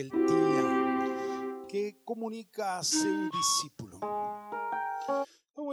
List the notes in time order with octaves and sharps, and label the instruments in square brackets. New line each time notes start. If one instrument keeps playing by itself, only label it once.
[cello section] C4 G4 [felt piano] E4 F#4
[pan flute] D#4
C#6
[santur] G#3
A#4
G5
C#4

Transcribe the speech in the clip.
ele tinha que comunica a seu discípulo. Então